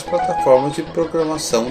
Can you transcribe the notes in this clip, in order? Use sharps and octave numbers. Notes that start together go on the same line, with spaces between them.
G#5
F#5
G#5